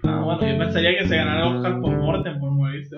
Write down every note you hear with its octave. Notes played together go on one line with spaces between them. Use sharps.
A2 D#3
F#2 A3
F#2 A#2
B2
C2 G#2 D3 G3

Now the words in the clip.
Ah, bueno, yo pensaría que se ganara el Oscar post-mortem por morirse.